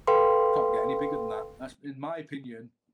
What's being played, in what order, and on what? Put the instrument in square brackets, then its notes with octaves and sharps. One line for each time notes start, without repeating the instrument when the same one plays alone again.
[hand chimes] A4 B4 F5 G5 C6